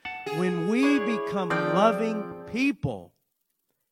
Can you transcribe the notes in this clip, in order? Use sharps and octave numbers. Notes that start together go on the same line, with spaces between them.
F#5 A5
G#4
D4 E4 C#5
F3 C4 D5 G5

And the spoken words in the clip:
When we become loving people,